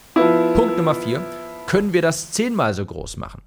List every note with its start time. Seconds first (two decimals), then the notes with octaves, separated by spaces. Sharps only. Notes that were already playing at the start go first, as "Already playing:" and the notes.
0.16 F3 B3 E4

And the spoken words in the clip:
Punkt Nummer vier, können wir das zehnmal so groß machen?